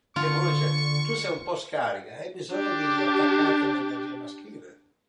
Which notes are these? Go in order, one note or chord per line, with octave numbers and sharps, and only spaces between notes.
D3 F4 C#6
D4 G4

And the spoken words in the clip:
Cioè quello c'è, tu sei un po' scarica, hai bisogno di attaccarti a un'energia maschile.